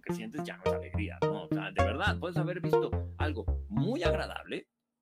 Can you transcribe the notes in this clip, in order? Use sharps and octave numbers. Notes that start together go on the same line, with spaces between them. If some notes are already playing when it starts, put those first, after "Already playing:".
F3
F3
F2 A#4 D#5
F2
D#3 A#4 D#5
D#3
F2 C#5 F5
F2
D#3
D#3
F4 A#4
F2
F2
C#2
C#3
C#2 A#4 D#5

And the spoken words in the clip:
que sientes ya no es alegría, ¿no? O sea, de verdad, puedes haber visto algo muy agradable